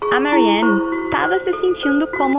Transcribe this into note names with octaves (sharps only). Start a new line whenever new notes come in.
G#4 C#6
E4
C5 C#6
F#4
C5
A4
C5
F#4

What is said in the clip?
a Marianne estava se sentindo como